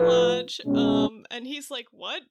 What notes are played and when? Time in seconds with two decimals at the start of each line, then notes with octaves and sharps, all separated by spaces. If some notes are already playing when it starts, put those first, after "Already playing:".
Already playing: A2 F3 A3 F4 B4
0.66 B2 G#3 C#4